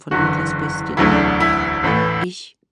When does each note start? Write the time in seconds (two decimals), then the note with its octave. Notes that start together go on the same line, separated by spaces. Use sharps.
0.11 F#1 E2 D3 F#4
0.97 E1 D2 D3 F#3 A3 E4
1.12 D4
1.40 E4
1.83 A1 A2 E3 A3